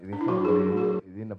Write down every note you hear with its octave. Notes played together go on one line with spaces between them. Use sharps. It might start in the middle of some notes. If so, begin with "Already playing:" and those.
D4
E4
F#3 F#4
G#4
F#3
A3
G#4